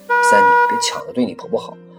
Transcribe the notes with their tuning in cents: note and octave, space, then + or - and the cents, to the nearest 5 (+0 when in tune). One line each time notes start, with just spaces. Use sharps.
B4 -40